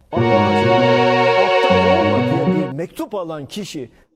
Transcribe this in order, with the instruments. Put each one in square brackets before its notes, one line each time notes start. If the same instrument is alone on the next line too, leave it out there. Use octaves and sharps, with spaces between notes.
[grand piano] A#2 [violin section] F#4 A#4 C#5 F#5
[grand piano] G#2
G#2
A#2
B2
F#2
G#2
B2
C#3
F#3